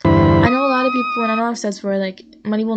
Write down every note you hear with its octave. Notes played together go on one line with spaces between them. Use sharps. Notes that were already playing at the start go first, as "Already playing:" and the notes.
E2 G2 D3 E4 C5 B5
D#6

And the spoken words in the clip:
I know a lot of people, and I know I've said before, like money will